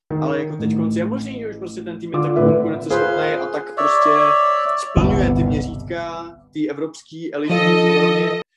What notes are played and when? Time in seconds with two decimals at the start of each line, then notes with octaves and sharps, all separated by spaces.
0.10 D#3
0.59 A1
2.13 D3 F4 D6
2.36 A2 D3 C4 B4 E5
2.90 F4 G#4 B4 C5
3.77 C#5 D5 E5
4.96 G1 C2 B2 B3
7.50 F3 F4 A4 D#5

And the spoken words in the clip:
ale jako teď je možný, že už prostě ten tým je tak konkurenceschopný a tak prostě splňuje ty měřítka té evropské elitní úrovně,